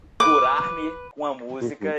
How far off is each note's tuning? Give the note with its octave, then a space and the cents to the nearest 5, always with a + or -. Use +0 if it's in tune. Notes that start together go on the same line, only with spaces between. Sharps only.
B4 +0 D6 +0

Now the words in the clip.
curar-me com a música uhum.